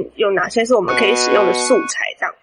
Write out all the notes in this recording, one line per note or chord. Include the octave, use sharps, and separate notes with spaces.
B2 C#6 F#6 C#7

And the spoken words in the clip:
有哪些是我们可以使用的素材这样。